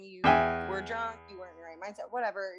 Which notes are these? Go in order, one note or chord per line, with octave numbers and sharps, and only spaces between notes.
E2 E5 G5 G#5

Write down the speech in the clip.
You were drunk, you weren't in your right mindset, whatever.